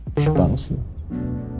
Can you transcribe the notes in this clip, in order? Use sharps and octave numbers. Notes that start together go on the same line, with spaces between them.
D3
D#3
C#3